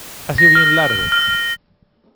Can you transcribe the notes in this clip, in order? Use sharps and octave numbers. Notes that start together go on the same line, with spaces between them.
A#6
F6
F6
F6